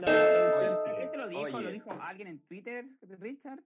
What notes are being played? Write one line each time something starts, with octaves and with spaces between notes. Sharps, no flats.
D#4 A4 C5 E5